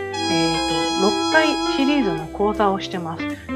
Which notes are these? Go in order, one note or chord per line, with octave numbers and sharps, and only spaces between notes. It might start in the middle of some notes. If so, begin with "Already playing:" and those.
E4 G#5